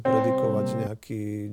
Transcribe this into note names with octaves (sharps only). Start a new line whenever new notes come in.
C3 C4
G3
A#3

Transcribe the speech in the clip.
predikovať nejaký